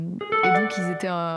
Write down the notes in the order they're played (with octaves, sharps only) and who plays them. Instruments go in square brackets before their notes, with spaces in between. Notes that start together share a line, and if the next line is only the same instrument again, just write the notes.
[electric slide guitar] G#4
A4
F#5
D5